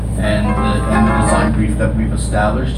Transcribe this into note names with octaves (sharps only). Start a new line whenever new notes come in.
E5
B3 C5
C4 G4
F3 F4 G4 G#5
C#4 E4 C5
F4 A#4 D5 D#5